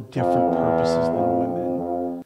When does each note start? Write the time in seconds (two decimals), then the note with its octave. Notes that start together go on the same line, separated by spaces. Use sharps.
0.15 F2
0.47 E2
1.14 F2
1.46 F2
1.78 F2